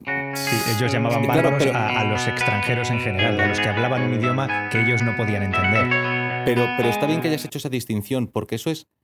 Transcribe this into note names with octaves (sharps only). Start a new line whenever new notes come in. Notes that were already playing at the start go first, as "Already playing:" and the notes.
C#3 F#4
C#4
G#4
G#3
C#3
C#3
C#4
B2
B2
B3
B3 B4
B2
B2
G#2 G#4
F#4
B3
G#4
G#3
B4
G#2 C#5
G#2 E5
B3 G#5
B2 F#5
B3
G#3
B2 E5
F#5
E5
B2
C#5
B3
B2
B3
G#3
B2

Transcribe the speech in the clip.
Sí, ellos llamaban Sí, claro, bárbaros pero- a, a los extranjeros en general, a los que hablaban un idioma que ellos no podían entender. Pero, pero está bien que hayas hecho esa distinción, porque eso es